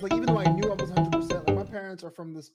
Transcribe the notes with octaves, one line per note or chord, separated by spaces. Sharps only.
E4
E3
E3
C5
C5
E3
E4
C5
G2